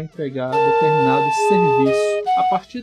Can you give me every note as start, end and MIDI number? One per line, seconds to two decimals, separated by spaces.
0.52 1.22 70
0.52 1.82 81
1.37 2.18 68
1.85 2.19 75
2.26 2.56 78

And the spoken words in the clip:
entregar determinado serviço. A partir